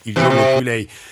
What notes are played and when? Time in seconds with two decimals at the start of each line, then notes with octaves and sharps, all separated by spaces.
0.16 C3 E3
0.30 C3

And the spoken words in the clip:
il giorno in cui lei